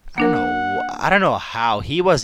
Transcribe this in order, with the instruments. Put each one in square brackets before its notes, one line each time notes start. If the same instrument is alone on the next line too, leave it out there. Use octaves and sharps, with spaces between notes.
[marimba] A#3 D4 A#4 [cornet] F#5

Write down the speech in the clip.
I don't know. I don't know how he was.